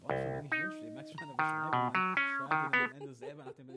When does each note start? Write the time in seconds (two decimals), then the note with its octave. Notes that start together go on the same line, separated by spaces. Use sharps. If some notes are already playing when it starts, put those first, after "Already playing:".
0.09 C2
0.52 D#4
1.18 A#5
1.39 D#3
1.73 B2
1.95 F#3
2.17 C#4
2.51 D#3
2.73 B3